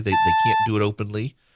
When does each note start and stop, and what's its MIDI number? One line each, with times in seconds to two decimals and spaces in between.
0.12 0.65 81